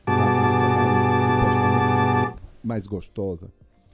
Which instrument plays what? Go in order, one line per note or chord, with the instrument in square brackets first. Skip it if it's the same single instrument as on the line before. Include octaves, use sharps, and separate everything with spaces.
[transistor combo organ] G2 B2 F#4 G#4 A5 D6